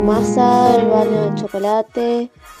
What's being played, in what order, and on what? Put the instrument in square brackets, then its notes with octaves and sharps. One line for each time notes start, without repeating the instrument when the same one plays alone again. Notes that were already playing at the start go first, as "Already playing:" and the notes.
Already playing: [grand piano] G3 F4 [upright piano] G#3
[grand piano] A#2
A#3
[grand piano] G#3 [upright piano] A#3
[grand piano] G4
D#3